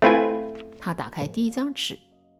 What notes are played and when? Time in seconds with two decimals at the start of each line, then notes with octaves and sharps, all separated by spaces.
0.02 A3 C4 E4 F4 B4 G#5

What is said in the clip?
他打开第一张纸，